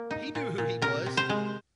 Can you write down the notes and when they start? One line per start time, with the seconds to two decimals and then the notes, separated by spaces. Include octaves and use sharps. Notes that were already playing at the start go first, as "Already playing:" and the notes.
Already playing: A#3
0.11 D#4
0.35 A#2
0.58 A#2
0.82 C3 A#4
1.06 C3
1.17 C5
1.29 G#3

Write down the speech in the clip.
He knew who he was,